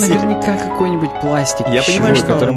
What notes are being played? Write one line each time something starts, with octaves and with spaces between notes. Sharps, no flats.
A4
G#2 G#3 C#4 G#4
F#5
G#5
F#5
B5
A5
G#5
F#5
E5
E5
C#5
E5
C#5
E2 C#3 E3 C#5
B4
C#5
D5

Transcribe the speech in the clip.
наверняка какой-нибудь пластик я пищевой, понимаю, который он...